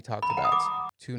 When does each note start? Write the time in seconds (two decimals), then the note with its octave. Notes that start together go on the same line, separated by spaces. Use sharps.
0.22 B5
0.30 A#5
0.37 F#5
0.45 D#6
0.52 D6